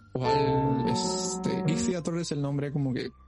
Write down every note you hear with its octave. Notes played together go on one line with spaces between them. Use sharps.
B1 A4 A5
B1
A#3
F#3
F#3
F#3
F#3
A#3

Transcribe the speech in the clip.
O al, este, Geek Theater es el nombre como que